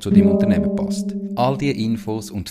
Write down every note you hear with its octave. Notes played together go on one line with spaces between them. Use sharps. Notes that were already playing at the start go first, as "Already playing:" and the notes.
G3 G#3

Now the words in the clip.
zu deinem Unternehmen passt. All diese Infos und